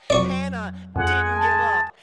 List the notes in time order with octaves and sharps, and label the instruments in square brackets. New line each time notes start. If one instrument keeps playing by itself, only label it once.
[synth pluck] F2 F#3 [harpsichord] D5 C#6
[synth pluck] F2 [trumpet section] G#3 G#5 [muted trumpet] F#5
[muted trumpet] A5